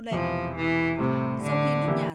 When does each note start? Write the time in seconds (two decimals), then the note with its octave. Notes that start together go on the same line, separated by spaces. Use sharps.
0.11 E1 E2 C3 E3 F3
0.56 E3
1.00 A2 C3 G3 C4
1.43 D3
1.88 E3 A#3 E4 G4